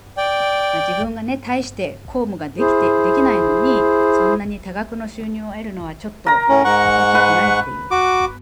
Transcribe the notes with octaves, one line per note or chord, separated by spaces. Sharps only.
D5 G5
E4 G#4 C5
A#4 A#5
A2 C#4
G#2 F#5 C#6
B4
F#4 D6